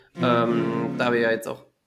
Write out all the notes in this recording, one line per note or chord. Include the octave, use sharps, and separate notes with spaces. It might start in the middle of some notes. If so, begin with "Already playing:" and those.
B2 E3 F3
C#3 F3 A3
G#3 B3